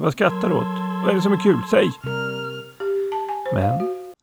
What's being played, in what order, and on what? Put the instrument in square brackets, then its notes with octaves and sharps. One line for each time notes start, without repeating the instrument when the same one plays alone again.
[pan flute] F#3 [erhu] A4 [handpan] A#4 [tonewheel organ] C6 E6 G#6
[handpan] C3 A#4 [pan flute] G3 [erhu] F6
[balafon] G4
A5
G#5
C5
F5
F#4